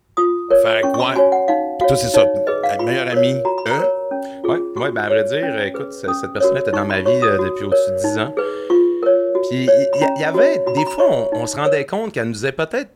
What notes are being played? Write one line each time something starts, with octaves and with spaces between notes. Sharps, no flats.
F4 D#6
A#4 C#5
C#4 C#6
C#6
B5
F#4 C#5 G#5
F#5
D#4 F5
F#4 C#5 F5
D#4 C#5
G#4 B4 D#5
F5
F4 B5
A#4 C#5
F#4 A#5
B5
A#5
A#4 C#5
C#4
F4 G#4
F#4 C#6
C#5
C#4
G#4 B4
C#4 D#6
F#4 A#4 C#5
D#4 C#6
B5
F#4 C#5 C#6
D#6
F#4
A#4 C#5
D#4
G#4 B4
F4 C#6
A#4 C#5
F#4
C#5
B5
C#4 A#5
F#4 C#5
F#4 B5
A#5
B5
C#5 C#6
D#4
A#4 C#5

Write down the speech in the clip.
Fait que, ouais. Puis toi, c'est ça. Meilleur ami, eux? Ouais, ouais, ben à vrai dire, écoute, cette personne-là était dans ma vie euh, depuis au-dessus de 10 ans. Puis il y, avait, des fois, on, on se rendait compte qu'elle nous disait peut-être